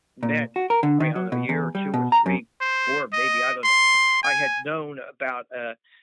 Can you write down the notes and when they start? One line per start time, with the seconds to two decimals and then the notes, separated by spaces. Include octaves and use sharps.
0.23 A#2
0.56 F#4
0.70 A#4
0.83 D3
1.00 D#3
1.16 F#3
1.32 B2
1.49 E2
1.75 G3
1.94 B2
2.12 A#5
2.26 F#2
2.61 C5
3.13 D#5
3.63 C6
4.23 G#5